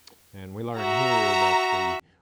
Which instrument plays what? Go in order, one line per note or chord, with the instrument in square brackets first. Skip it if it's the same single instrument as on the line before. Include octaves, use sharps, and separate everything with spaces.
[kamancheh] F#4 E5 [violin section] A#5